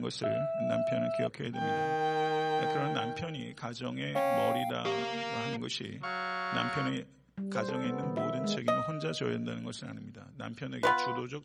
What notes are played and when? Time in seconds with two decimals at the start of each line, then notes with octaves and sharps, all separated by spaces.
0.24 E5
1.56 D#3 G5
4.15 C#4 F5 G5
4.85 G4 A#4 F5
6.03 F#3 F5 C#6
7.38 G3
7.55 C5
7.69 A4
7.85 B3
8.03 D#3
8.17 E5
8.44 G#3
8.68 D#5
10.83 B3 F4 B4